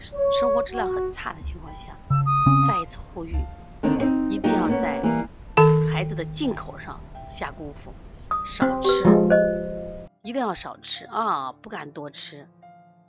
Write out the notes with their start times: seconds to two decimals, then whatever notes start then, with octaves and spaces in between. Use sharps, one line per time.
0.14 C#5
0.72 F#4
2.10 C#3 E6
2.26 D#6
2.46 C#3 C4 C#4
3.83 D3 D#3 A#3 C4 D#4
3.99 B3 C4 D#4
4.44 F#3 A#3 D#4 F4 G4
4.68 A#3 B3 C#4
5.03 E3 G3 A#3
5.57 D#3 A4 A5
8.31 D#6
8.62 C4
8.85 G4 B4
9.05 F3 G#3
9.30 C5 D#5